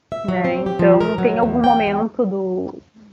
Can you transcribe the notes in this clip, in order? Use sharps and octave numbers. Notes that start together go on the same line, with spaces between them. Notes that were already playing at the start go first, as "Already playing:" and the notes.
E5
F#3
C4
G4
F3
A#4
F#3
E2
G5
E2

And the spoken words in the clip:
né? Então, tem algum momento do,